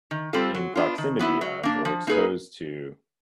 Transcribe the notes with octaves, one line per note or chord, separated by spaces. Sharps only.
D#3
G3 C4 F4 A4
F#3
B3 D4 F4
D#3
F#3 B3 E4
F#3
A#3 D4
F3
A#3 D#4 G#4 B4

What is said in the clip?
in proximity of or exposed to